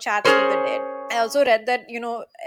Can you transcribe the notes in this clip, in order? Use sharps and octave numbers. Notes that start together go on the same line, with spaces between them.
C#4 G#4 A#4 C5 C#5